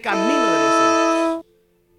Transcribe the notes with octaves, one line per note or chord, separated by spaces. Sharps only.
E4 A4 D#5